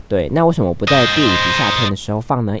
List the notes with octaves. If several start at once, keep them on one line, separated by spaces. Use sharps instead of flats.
C5 D#5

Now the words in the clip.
对，那为什么我不在第五集夏天的时候放呢？